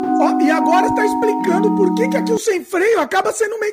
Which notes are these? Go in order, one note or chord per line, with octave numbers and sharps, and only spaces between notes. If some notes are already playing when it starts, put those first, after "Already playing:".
Already playing: C4 D#4 F#4 F#5
A#5
F#3 A3 D#4